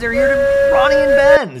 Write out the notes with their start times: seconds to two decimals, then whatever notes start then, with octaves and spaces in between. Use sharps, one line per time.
0.14 C#5